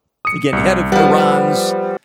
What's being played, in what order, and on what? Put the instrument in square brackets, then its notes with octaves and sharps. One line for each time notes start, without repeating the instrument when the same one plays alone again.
[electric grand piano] D#6 C#7
C2 C#7
[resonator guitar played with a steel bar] F3 B3 [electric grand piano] G3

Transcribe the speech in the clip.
again, head of Iran's